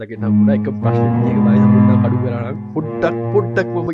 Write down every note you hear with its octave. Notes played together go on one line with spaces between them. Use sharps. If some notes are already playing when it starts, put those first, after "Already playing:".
G#2
A#2
G#2 B2
A#2
A#2